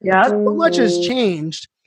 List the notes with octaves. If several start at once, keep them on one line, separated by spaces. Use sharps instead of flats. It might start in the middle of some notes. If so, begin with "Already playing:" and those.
G#3
F3